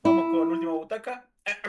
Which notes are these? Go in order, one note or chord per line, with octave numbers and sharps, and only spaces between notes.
E4